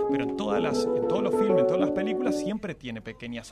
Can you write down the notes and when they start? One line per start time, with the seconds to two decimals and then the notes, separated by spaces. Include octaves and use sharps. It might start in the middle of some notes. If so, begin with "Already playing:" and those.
Already playing: G#4
0.09 C#4
0.25 F#4
0.40 G#3
0.51 G#4
0.55 B3 A4
0.71 B3 A4
0.86 F4 G#4 B4
1.03 F4 A4
1.18 B3 A4
1.33 B3 A4
1.49 F#4 A4 C#5
1.64 F#4
1.79 D4
1.96 F#4
2.11 F#4
2.26 D4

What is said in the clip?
pero en todas las, en todos los filmes, en todas las películas, siempre tiene pequeñas